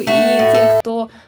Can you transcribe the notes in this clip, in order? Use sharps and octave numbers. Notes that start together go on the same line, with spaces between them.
A3 F#4
A2
A4